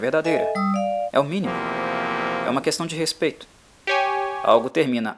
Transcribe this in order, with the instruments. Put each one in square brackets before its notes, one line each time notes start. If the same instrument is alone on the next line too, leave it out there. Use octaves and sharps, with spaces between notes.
[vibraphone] A4 D#5 E5 G#5
G3 D#6 E6
D5 F5
[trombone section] E2 C3 F3 A#3
[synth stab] G4 C#5 G#5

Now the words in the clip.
verdadeira. É o mínimo. É uma questão de respeito. Algo termina,